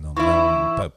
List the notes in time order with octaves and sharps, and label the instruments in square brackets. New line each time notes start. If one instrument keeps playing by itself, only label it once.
[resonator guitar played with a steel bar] E3 E4 [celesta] C#6